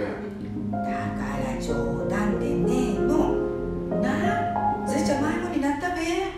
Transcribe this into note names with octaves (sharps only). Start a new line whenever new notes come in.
G#3
G#3
G#2
G#2
C4 F5
G#3
G#2
C4
A#2 C5
F3
A#1 A#4
A#1
A#1 C5
A#1
A#1 A#4
F3
G#3 G#4
C4
C3 F4
C4
C4 G#4
C4
F2
C4
G#3 D#5
G#2
G#2 F5
G#3
C4 G#5
G#3
G#2 C5
G#2
A#3